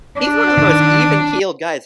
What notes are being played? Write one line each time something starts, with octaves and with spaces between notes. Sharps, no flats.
D4
D#3